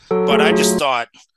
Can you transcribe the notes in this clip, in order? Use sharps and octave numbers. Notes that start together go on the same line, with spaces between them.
F#3 A4
A3 G#4
F#3 F4